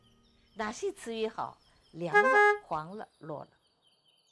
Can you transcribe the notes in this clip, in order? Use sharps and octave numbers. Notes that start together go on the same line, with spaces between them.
G#4
C5
G#4